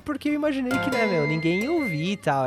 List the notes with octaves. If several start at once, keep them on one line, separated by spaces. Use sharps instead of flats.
G#2 F3 F5
A3 A#3 B4 C7
C#4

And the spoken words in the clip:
porque eu imaginei que, né, meu, ninguém ia ouvir e tal.